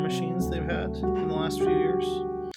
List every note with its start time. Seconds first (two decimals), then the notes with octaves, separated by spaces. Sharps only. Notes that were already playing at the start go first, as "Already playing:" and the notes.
Already playing: F#3 F#4
0.08 C3
0.39 D2
0.72 A3
1.03 G3 F#4
1.35 D3
1.60 G4
1.66 F#4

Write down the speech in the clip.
machines they've had in the last few years.